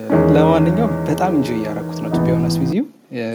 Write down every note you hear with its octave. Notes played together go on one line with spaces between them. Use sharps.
E2 D#3 G#3 C#4
A1 G#2 E3 B3 D#4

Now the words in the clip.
ለማንኛውም በጣም enjoy እያረኩት ነው። ቢሆነስ ቪዚዩ